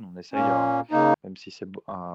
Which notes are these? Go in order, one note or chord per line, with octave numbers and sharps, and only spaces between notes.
A#2 A#3 C#4
C#3 A#3 D#4